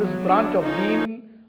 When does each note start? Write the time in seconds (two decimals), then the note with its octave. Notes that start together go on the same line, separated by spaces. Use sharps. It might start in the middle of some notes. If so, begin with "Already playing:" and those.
Already playing: F#3 B3
0.23 D4
0.59 F3 A3 C#4 D#4